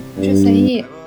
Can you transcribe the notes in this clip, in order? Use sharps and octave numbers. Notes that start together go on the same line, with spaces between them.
G2